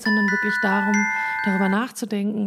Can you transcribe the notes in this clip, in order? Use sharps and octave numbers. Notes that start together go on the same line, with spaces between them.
B5 A6
F#6 B6
F#6
A5
G6 C7
A5
G6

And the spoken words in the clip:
sondern wirklich darum, darüber nachzudenken,